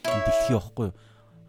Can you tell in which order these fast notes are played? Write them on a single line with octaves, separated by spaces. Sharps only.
E4 C#5 E5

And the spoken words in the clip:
энэ дэлхий байхгүй